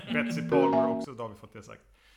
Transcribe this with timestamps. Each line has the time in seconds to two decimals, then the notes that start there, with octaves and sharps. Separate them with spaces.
0.10 A#3
0.31 E3
0.52 C#4 F#4 A#4
0.63 A#5
0.73 A#3 E5 G#5